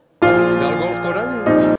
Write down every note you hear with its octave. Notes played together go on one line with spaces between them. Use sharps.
A#1 A#2 F3 F4
C2 A#2 F3 D#4